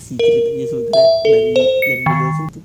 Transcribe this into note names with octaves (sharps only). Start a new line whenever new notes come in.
A#4
E5
A4
C5
C#7
D#3